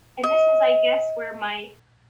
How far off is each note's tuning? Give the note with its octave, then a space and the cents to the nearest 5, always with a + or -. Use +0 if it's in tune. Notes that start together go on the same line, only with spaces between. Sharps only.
D#5 +35